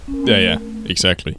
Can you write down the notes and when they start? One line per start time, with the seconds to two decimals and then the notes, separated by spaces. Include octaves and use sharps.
0.08 C#4
0.14 A#4
0.19 C4
0.25 A3
0.31 A#4